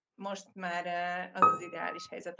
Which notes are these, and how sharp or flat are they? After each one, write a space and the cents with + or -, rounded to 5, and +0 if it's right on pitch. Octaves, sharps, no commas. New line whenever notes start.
D#6 +35